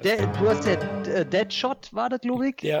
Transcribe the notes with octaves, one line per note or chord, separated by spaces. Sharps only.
G#2
C#3
D3
D#3
G3